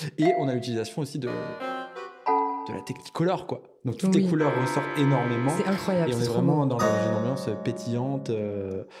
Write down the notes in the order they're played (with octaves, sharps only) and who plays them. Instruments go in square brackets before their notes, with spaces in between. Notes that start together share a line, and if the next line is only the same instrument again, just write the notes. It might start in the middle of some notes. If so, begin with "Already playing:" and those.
[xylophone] E5 F5
[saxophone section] D#2 B2 D4 A#4 D#5
F3 F#3 C4
F#4 G4 B4
[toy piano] C#4 A4 F#5 A5 B5
[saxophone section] F3 E4 G4 [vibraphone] D4 B4 A#5
[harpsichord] G#2 F#3 A#5 D#6